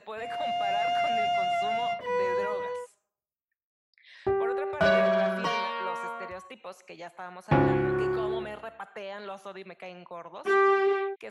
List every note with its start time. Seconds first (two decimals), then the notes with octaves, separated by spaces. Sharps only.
0.22 F5
2.03 B4
4.27 G4
4.81 F#3 C#5 E5 F#6
5.44 A#3 A#4 C#6
7.51 C#2 G#2 C#4 F#4
10.47 G4